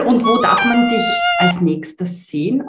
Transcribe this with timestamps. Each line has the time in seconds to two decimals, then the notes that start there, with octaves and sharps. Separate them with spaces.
0.24 C#6
0.41 D#6
0.58 G5
0.73 F5